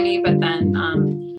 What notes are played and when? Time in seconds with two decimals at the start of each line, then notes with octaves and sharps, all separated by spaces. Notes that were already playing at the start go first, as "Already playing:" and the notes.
Already playing: F4
0.26 D3 G3
0.60 G2
0.94 D3 G3